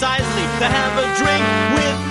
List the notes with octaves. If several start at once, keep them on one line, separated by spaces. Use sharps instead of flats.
A#3
G#3
G4
A3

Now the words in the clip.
Eisley to have a drink with